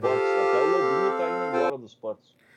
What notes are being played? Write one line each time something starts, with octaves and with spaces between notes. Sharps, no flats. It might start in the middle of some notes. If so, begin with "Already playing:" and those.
F4 G4 A4 C5 F5
C4 A4 F5
C4 F4 A4 C5 G5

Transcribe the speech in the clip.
portos. Até o lobinho está indo embora dos portos.